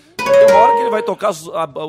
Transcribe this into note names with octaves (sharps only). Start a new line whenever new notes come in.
B4
C#5
D#5
B5
A#4